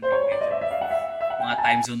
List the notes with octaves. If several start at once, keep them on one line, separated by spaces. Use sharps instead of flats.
C5
C#5
D5
D#5
E5
E5
F5
F#5
E5
E5
F#5
G5
G#5
A5
G#5